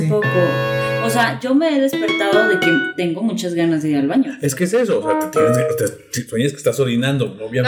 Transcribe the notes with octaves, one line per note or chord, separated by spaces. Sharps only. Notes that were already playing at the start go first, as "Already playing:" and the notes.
A2 C3 B4 C#5 A6
E4
C#6
F#4
F#5
D#4
A#4 D#5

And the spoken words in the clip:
tampoco. O sea, yo me he despertado de que tengo muchas ganas de ir al baño. Es que es eso, o sea, te tienes, te, si sueñas que estás orinando, obviamente